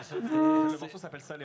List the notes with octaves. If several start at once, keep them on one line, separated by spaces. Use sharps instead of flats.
F#4
A#3
D#4